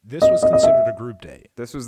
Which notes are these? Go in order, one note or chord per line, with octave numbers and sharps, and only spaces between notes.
D#5
D#5
D#5
E5